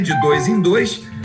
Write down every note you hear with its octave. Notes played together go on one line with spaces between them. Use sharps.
G5
C6
F#4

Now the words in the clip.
de dois em dois,